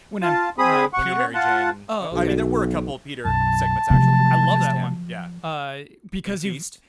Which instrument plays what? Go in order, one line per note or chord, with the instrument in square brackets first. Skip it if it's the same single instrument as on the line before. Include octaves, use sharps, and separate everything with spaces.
[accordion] F4 A5
C4 G#4 B5 D#6
F#5 C#6
F4 F#5 A5
[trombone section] B1
[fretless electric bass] B1 F#2 [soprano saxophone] A5
[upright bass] C3 A3 [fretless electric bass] F3 F#3